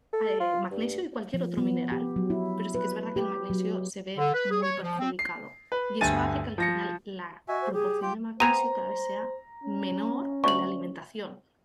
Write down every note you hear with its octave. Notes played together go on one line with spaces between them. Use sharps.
A4
F4
G2
F3
B3
G4
F#3
E4
B4
G4
F#3
D3
B4
G#4
C#5
F3
C4
C7
B4
D2 G2 G#5 A6 D#7
F3 A#6 C#7
F#4 D#5 E5 G#5
C5
G4 G#4
F4 G4 G5
B3 C4 C5 G#5 A#5 D#7 F7
C#4
D2 C#6 F#7